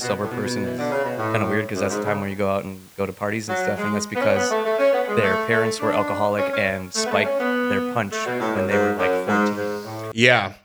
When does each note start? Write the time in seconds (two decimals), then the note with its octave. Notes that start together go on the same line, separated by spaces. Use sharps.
0.01 B2
0.21 A2
0.31 B2
0.44 B2
0.65 E3
0.78 D3
0.91 C#3
1.04 B2
1.17 A2
1.75 F#2
1.89 G#2
2.04 C#3
3.49 F#3
3.77 G#3
4.16 B3
4.21 C#4
4.35 B3
4.50 A3
4.64 A3
4.79 C#4
4.93 B3
5.08 G#3
5.22 A3
5.51 A3
5.80 D4
6.38 C#4
6.52 C#4
6.96 A3
7.06 B3
7.11 A3
7.25 C#4
7.39 B3
8.12 A3
8.26 B2
8.40 A2
8.55 F#2
8.70 G#2
8.98 F#2
9.27 G#2
9.56 G#2
9.85 A2